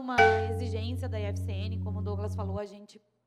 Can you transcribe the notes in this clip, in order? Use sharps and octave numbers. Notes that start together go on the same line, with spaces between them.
F#2 A4 F5 G5